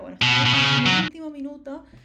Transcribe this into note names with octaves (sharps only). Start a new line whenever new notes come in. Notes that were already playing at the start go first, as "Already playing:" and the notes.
B2
B2
C#3
F#3